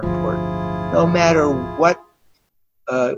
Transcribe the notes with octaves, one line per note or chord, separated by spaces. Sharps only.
D1 G1 F3 E4 F4 G#4